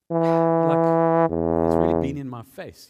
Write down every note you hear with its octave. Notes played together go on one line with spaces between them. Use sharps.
E3
E2